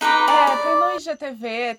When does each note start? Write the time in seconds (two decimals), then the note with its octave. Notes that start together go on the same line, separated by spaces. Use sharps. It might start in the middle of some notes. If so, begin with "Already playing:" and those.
0.01 D#4 B4 A#5 D6
0.28 D5
0.47 D5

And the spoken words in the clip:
É, tem no IGTV,